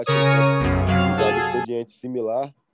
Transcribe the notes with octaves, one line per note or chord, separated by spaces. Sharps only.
C#3 A#4 C#5 D#6
B1 F#2
C3 F#3 F5
G#4 A4